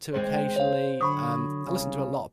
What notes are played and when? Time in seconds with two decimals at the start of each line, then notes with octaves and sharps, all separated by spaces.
0.14 D#2 G#3 C4 C5
0.56 C#5 F5
1.01 D3 F#3 B5 C#6 D#6
1.67 C2 C#3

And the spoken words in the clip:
to occasionally. Um, I listen to a lot of